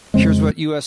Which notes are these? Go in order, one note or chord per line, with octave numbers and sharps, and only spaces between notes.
F2 C#3 G#3 C4